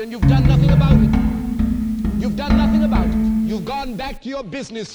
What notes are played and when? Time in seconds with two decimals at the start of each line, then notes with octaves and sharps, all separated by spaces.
0.22 C#3
0.45 E3
0.68 D3
0.91 A3
1.13 B3
1.59 A3
2.05 G#3
2.50 A3
2.95 A3